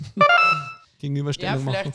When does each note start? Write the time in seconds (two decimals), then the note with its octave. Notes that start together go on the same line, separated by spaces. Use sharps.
0.21 D5
0.29 F5
0.38 E6